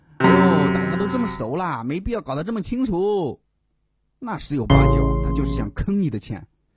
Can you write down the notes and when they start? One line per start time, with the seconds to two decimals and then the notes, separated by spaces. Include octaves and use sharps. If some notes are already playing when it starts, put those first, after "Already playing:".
0.20 F#2 C3
4.70 A1 C#3 C6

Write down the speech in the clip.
：“哎呦，大家都这么熟啦，没必要搞得这么清楚。”那十有八九啊，他就是想坑你的钱。